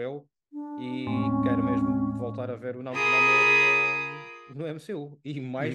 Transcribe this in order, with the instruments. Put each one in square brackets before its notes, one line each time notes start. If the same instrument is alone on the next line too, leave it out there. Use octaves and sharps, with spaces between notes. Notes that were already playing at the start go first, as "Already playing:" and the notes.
[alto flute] D4
[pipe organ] D#2 G#3 C4 [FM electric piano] A2 [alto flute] C#4
[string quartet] F4 G#4 A#4 B5 D6 D#6